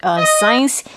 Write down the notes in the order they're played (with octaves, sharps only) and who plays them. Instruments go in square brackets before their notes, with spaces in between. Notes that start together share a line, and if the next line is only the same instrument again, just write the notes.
[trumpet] D#5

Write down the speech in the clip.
uh, science.